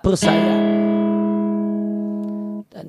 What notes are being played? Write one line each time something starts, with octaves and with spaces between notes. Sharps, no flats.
G#3 E4